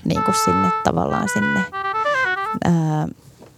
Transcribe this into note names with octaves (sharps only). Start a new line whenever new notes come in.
A4
G4
B4
B4
G4
G4
A4
D5
C5
F#4
G4
A4